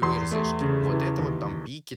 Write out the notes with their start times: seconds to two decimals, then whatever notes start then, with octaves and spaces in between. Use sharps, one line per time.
0.02 E2 C6
0.31 A3
0.61 C#3
0.89 E3
1.19 D#2